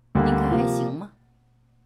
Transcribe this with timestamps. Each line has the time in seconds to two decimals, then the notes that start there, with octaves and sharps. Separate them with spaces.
0.15 D2 D3 G3 A#3 D4
0.50 C3 F3 A#3